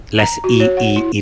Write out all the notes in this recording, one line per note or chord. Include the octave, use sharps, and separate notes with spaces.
A#5
F#4
C#5
F#5
E4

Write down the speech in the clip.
las, y,